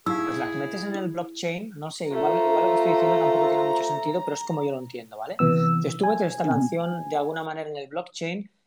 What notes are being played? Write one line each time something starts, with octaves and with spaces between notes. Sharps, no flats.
D#4 E4 G4 G#4 F5 E6
A3 F4 C5 A#5
C3 E3 B3 E6
G#5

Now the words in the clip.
pues las metes en el blockchain, no sé, igual, igual lo que estoy diciendo tampoco tiene mucho sentido, pero es como yo lo entiendo, ¿vale? Entonces tú metes esta canción de alguna manera en el blockchain